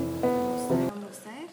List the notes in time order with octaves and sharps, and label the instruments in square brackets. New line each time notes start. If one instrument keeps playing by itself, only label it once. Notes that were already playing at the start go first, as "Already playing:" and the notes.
Already playing: [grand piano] F1 F2 E3
B3
C3 F3